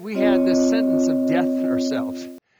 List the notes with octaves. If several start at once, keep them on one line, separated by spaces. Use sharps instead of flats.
C4 F4 C#5 D#5